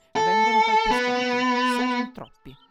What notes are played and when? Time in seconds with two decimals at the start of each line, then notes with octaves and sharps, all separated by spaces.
0.16 A4
0.90 B3